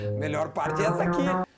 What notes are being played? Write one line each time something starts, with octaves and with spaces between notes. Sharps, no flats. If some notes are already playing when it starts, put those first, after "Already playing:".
Already playing: G#2
D#3
D#3
F3
F3
F#3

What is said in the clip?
Melhor parte é essa aqui.